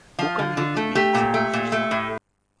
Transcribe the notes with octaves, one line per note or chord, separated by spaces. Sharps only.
F3 F4
D3
D3
A3
A3 G4
A#2
A3
A#2
A3
A2